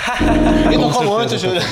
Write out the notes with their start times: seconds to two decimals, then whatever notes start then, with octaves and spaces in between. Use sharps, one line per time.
0.20 E1 A#1 D#4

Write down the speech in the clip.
Me Com tocou muito, Júlio.